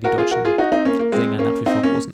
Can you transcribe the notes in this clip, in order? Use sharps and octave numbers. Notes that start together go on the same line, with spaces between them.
F#4 A#4
F4 G#4
F#4 A#4
F4 G#4
D#4 F#4
C4 D#4
A#3 C#4
A#3
G#3 C4
A#3 C#4
C4 D#4
A#3 C#4